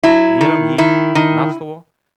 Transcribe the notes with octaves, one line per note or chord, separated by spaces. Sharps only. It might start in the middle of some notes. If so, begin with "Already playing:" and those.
F#3 E4
D#3
D#3 E4
D#3